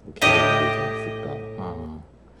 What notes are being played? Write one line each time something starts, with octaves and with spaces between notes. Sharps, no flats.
A2 G4 D#5